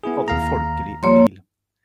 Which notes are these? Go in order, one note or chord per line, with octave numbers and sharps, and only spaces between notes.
B3 E4 G#4
D#2 F5 A#5
F3 G3 A#3 C#5 C6